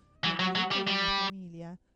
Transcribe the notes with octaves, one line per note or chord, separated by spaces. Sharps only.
E3
F#3
F#3
G3
G3